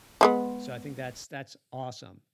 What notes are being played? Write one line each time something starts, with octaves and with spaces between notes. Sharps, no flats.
F3 G#3 B3